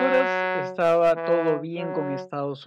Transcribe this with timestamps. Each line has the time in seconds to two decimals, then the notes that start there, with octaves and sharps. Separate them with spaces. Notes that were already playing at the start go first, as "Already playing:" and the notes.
Already playing: F#3
1.15 E3
1.77 F#3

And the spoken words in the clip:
horas estaba todo bien con Estados